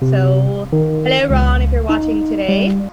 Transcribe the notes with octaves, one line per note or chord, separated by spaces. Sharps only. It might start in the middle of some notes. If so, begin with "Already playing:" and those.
C3
D#3
C#2
D#4
G3